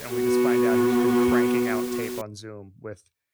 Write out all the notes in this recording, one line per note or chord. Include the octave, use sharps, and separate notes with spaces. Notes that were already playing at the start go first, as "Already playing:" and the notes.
B3 F#4